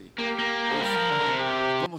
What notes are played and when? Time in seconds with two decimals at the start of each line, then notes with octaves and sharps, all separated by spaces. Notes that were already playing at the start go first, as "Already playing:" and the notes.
0.19 A#3 G4
0.39 A#3
0.70 F3
0.80 G3 A#4
0.95 F3
1.10 D3
1.20 D3
1.25 C3
1.41 G4